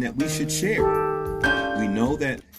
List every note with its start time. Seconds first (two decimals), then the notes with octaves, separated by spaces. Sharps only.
0.20 D#3
0.78 G4 A4
1.44 C#4 D4 F4 G6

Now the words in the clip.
that we should share. We know that